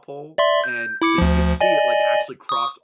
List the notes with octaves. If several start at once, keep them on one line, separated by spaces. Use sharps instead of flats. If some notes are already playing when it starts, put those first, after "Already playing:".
D5 E5 C6
G6
E4 D6 C#7
D2 F3
D5 D#5 G#5
C#6 D#6